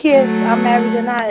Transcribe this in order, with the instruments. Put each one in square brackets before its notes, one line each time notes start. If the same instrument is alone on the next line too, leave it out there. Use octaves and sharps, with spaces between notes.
[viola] F#3 A3